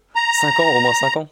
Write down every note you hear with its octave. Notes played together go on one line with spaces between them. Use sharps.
A#5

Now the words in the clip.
5 ans, au moins 5 ans.